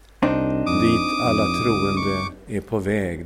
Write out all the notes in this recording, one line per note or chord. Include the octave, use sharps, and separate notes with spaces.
C2 C4 D4 D#4
F2 D6 D#6
F2
C#2
C#6 D6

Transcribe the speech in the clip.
dit alla troende är på väg.